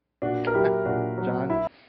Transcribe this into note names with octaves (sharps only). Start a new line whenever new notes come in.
A#2 D4 F#4
A#4
F#3 E4 G4
A#2 D4 F#4
F#3
E4